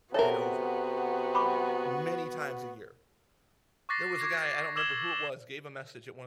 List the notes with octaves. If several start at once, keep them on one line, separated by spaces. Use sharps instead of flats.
C3 B3 F#4 A4 A#4 C#5 E5
B5 C#6 D6
C#6 D6 F#6 A6 A#6 C7
D6 G#6
D6 E6 G#6 E7 F#7 G7